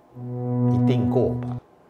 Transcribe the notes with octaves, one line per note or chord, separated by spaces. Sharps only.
B2 B3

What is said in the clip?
一定过吧？